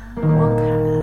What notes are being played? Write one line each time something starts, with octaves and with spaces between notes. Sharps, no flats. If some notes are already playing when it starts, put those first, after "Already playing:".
A#3
D#3
A#3
A#2